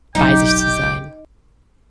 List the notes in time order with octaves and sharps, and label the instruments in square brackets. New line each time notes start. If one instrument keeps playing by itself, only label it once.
[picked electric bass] F#1 B1 F#3 [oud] D#4 [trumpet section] G4 G5 D6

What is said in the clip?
bei sich zu sein.